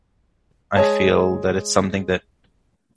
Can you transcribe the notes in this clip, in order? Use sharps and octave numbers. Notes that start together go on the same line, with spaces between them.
G#3 C#5 A5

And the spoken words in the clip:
I feel that it's something that